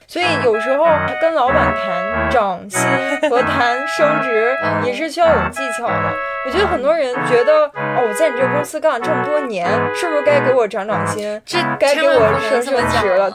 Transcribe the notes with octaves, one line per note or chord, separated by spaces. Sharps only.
G#2 E3 A3 E5 G#5
E5 G#5
F#2 D#3 F#3 D#5 F#5
D#2 C#3 F#3 B3 D#4 C#5 E5
D#2 D#3 A3 E4
B2 F#3 C#4 E4 D#5 F#5
F#2 D#3 A3 D#4 E5 G#5
D#3 A3 C#4
G#2 E3 G#3 D#4
E2 D#3 F#3 A3 F#5 A5
E5 G#5
G#2 E3 G#3 C#5 E5
D#2 D#3 G#3
C#3 E3 B3 D#4 A4 C#5
C#3 G#3 D#4 G#4 B4
B2 F#3 B3
B2 F#3 B3 F#4 A4
G#2 E3 G#3 B3 G#4 B4
B2 G#3 B3 D#4
G#2 E3 G#3
C#3 G#3 B3 E4
F#2 C#3 E3 G#3 A4 C#5
E2 B2 A3 D#4 B4 D#5